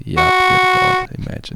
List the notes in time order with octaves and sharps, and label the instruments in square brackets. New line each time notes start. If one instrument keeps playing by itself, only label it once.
[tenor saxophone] F#4